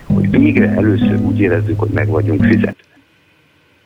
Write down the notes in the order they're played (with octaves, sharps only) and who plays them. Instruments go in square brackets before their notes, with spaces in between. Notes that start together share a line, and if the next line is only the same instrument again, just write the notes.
[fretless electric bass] G#2 D#3 G3
G#2 A#3 C#4
G#2 G#3 B3
G#2
G#2 G#3 B3
G#2
G#2
G#2
G#2
G#2
G#2 G3 A#3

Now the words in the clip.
hogy végre először úgy érezzük, hogy meg vagyunk fizetve